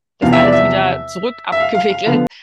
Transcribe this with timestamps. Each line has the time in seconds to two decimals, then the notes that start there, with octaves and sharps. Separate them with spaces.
0.22 E2 C3 F3 B3 F5
0.33 E5
0.42 D5
0.52 E5
1.52 E5
1.60 F5
1.75 F5
1.90 F5
2.06 D3 F3 B3 F5